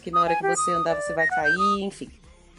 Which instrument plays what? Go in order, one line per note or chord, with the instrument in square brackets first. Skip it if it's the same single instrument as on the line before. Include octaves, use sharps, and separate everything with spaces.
[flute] D#6
G#5
G4
D#6
D5
A#6
F#5
G6
D#6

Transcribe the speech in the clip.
que na hora que você andar você vai cair, enfim.